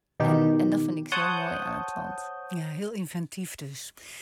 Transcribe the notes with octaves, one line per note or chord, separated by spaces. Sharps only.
B2 D#3 G4
C5 C#5 F#5 A5 D#6 G6